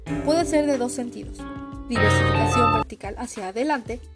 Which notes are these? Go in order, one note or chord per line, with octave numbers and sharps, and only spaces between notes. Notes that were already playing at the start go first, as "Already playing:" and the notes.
G2 C#3 E3
C#4
F#2 C3 F#3 G3 D#4 D#5
D3 F3 A5
D#6 E6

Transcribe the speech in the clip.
Puede ser de dos sentidos, diversificación vertical hacia adelante